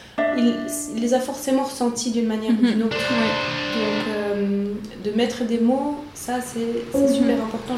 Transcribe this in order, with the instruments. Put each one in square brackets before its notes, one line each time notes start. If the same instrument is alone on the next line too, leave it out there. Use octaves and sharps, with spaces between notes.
[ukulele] D4 E5
[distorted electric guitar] D4 C5
[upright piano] C#4